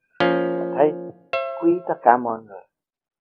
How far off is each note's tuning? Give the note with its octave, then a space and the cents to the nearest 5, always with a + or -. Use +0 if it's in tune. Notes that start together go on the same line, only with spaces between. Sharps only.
F3 +0 A#3 +0 C#4 +15
C5 +40 E5 +30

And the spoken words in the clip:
Mà thấy quý tất cả mọi người.